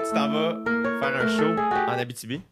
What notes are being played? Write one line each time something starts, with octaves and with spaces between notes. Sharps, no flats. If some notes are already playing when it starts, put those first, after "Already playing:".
Already playing: E4 A4
A3
A#3 A#4
C#5
B4
A3 A#4
A4
G#4
F#4 G4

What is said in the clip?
Tu t'en vas faire un show en Abitibi.